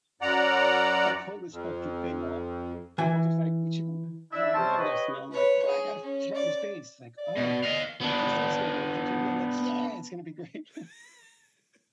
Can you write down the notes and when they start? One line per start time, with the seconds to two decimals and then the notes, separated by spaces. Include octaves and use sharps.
0.21 F#2 D5 F#5 A#5
1.52 F2
2.98 E3 G#5
4.32 D4 E4 E5
4.54 C3 C4 C#4 C5 A5
4.79 G4 B4 C#5 D#5
5.31 B4 C#5
5.68 G#4
6.02 C#4
6.35 D5
7.18 D5
7.37 B2
7.64 D#5 F5
8.01 B3 D4